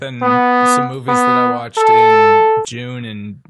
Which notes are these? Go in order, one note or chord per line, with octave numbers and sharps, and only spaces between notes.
B3
B3
A4